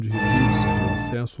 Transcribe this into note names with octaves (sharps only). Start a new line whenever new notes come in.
A#1 G#2 D#3 A5
A5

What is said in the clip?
de recursos e o acesso